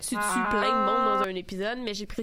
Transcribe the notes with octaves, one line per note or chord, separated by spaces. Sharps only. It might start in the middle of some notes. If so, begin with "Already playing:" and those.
G#3
F#3
G#3
C4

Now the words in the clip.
tu tues plein de monde dans un épisode, mais j'ai